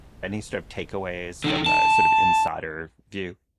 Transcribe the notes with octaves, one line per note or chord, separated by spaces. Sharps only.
D3 D#4
A5